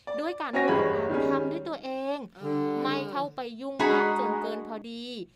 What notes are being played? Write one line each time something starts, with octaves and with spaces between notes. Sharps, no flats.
D5
C#4 F#4 C#5 G5 G#5 A#6
G1 E2 G3 G#3 C#5 B5
D#3 G3 G#3 C#4
D3
G#3 D4 D#4 F#4 G#4 B5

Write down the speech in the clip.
ด้วยการให้ลูกนั้นทำด้วยตัวเองเออไม่เข้าไปยุ่งมากจนเกินพอดี